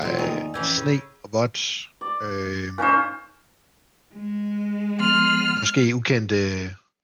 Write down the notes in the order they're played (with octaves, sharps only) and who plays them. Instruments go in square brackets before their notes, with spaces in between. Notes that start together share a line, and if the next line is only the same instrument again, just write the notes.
[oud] F#3 C4 [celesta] F4 G#4 A4
[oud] D#2 D#4 [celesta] D5 G#5
[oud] F2 E3 C#4 [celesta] E6 G6 G#6
[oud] C#3
[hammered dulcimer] D5
A#2 C#4 D#4 C5
[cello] G#3
[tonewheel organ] F3 B3 [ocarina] C6 [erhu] F6